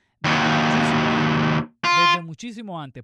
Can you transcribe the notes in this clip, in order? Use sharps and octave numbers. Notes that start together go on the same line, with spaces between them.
D#2 F#3
F4